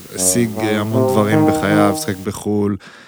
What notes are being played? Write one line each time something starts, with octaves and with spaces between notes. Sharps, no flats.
F#2
A2
C3
D#3
D#3